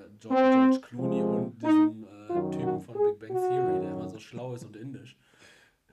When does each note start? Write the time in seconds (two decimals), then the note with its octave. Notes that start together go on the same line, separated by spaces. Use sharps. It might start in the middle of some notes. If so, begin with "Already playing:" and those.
0.31 C4
0.97 C3 F3 G#3
1.64 D#4
2.30 F#2 D#3 F#3 F4
2.63 F#4
2.96 G#4
3.29 F#4
3.62 F#2 D#3 F#3